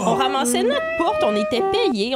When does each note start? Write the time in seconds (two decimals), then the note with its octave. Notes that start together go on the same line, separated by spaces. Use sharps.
0.10 G4
0.40 B3
0.75 E5
1.10 D#5
1.56 G4